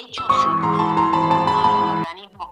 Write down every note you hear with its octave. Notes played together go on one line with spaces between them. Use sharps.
E6
G#1 C#6 D#6
E3
G#2 A#5 C6
E3 A5 B5
E3 A#5 C6
G#1 A5 B5
C6
G#1 A5 B5
G#2 A5 B5
G#2 A5 B5
E3